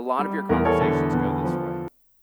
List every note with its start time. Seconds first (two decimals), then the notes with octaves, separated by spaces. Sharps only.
0.19 G3
0.49 E2 A#4
0.65 A4 C#5
0.81 D3 A4
1.13 E2
1.44 F3